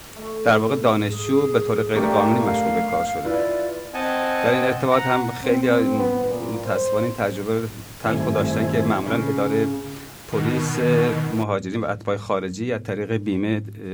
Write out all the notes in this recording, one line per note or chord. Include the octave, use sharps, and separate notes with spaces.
A3
E4
G#4
A3 A#3 D4 G4
F5
E4 F4 B4 D5
C4 D#5 F#5 G#5 A5
F#5 A#5
C4
B3
A#2
C5
G2 D#3 A3 C4 E4 G#5
C#3
B2 D#3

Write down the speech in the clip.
در واقع دانشجو به طور غیرقانونی مشغول به کار شده. در این ارتباط هم خیلی متاسفانه تجربه تلخ داشتن که معمولا اداره پلیس مهاجرین و اتباع خارجی از طریق بیمه